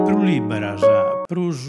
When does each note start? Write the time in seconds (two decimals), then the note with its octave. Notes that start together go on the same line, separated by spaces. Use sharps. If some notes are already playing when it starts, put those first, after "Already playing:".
Already playing: F#3 D#4 F#4 G#4
0.82 C#5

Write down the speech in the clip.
prus liberas, prus,